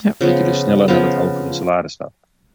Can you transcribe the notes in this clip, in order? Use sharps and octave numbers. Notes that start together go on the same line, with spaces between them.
C#3 F3 B3
C#3 F3 B3 F5